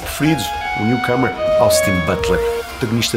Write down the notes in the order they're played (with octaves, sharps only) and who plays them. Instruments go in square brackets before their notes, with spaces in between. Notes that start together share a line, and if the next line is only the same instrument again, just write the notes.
[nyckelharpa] G#5
F#5
D#5
C#5
A#4